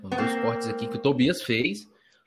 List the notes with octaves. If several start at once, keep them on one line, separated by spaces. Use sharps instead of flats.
B3
A#3 C4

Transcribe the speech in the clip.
Vamos ver os cortes aqui que o Tobias fez.